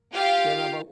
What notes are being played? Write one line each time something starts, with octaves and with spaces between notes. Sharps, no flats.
F4 G4 F5